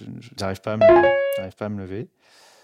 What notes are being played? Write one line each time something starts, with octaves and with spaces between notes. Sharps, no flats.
E5
F4
G#5
C#5